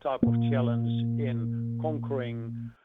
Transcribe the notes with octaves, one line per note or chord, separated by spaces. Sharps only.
A#2 A#3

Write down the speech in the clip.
type of challenge in conquering